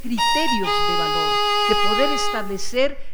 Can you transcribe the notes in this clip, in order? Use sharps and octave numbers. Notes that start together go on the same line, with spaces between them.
A#5
G#4